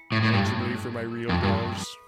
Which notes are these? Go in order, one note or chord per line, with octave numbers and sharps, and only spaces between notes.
A2
A2
G2
F2
G2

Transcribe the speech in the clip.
handsomely for my real dolls.